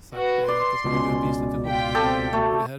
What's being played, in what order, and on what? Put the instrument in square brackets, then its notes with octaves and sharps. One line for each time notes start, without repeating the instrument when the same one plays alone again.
[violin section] F#4 [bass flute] B4
[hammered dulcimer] D5 [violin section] C6
[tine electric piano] C#2 B2 [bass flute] C#4
[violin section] F4 G5 B6
[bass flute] C4 [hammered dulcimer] G4 A4
[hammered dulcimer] A3 [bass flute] F#4